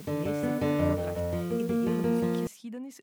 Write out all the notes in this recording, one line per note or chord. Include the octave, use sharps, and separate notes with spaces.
D3
D3
B3
D3
F2
F2
F2
F3
A#3
A#3
F3
A#3
F3